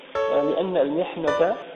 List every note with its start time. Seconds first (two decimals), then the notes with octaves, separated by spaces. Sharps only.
0.15 A4 C#5
1.27 B4 D5